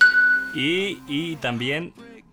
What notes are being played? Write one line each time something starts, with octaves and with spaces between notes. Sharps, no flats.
F#6